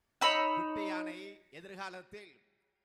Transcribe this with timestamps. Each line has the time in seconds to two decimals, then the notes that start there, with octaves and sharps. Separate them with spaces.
0.21 D#4 C#5 B5 E6